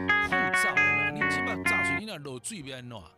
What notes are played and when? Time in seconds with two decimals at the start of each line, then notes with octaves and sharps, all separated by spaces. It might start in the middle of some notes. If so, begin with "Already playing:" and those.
Already playing: F#2
0.09 G#4
0.32 F#3 F#4
0.54 F#4
0.76 D3 G#4
1.21 F#2 F#4
1.65 F#2 F4